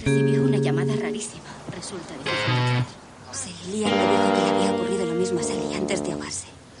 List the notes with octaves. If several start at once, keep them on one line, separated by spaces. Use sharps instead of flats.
C#3 A#3 G4 G#4
G#4 C5
B2
G2 A#3
D2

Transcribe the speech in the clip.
Recibió una llamada rarísima. Resulta difícil de creer. Sí, Liam me dijo que le había ocurrido lo mismo a Sally antes de ahogarse.